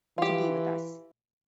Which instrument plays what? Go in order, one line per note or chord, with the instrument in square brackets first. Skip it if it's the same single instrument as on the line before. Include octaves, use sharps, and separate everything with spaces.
[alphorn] E3 [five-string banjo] F4 G4